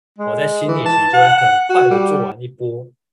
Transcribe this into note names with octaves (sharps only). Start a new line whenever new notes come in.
G#3
E3
A5
F#5
F#5
F#4
G3